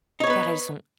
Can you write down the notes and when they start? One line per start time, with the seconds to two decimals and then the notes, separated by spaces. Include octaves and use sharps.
0.20 D#4
0.24 C#5
0.27 B3
0.30 B4